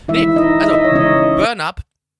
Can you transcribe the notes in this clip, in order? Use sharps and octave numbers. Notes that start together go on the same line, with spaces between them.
E3 G#3 D#4 E4 E5
D#4 D#5
E5
D#5
C#5
C#3 E3 G#3 C#4 D#4 D#5